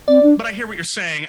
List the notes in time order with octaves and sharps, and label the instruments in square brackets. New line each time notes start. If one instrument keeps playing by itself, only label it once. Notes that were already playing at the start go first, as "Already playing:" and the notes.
[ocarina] C4 [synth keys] D5
[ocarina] D4